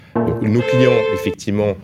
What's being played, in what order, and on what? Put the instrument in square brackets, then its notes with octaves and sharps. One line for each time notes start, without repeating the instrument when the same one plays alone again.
[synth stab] A#2 A3
[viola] A4 [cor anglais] C5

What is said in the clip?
Donc nos clients, effectivement,